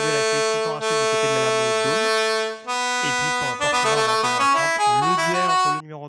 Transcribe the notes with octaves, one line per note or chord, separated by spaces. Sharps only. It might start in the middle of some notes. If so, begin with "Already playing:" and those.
Already playing: A3
A3
B3
D4
B3
A3
A3
A3
B3
C#4
E4
G#4
F#4
E4
F#4
F#4